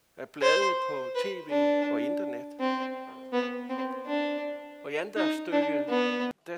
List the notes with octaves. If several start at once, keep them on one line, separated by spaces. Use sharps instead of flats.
C5
B4
D4
C4
B3
C4
D4
D#4
D4
B3